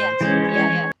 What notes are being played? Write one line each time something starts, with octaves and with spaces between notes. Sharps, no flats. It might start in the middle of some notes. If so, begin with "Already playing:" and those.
Already playing: C5
E3 G#3 C#4
C#5